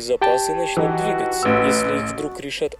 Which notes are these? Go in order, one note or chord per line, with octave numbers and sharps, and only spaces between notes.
G4 C#5 G5 A5
E3 D#4 F#4
A1 B4 E6
F#4